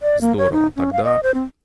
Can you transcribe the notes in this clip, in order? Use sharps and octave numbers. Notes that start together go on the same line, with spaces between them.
D5
A#3
C#5
D#4
C#4
F5
D#5
C5
C4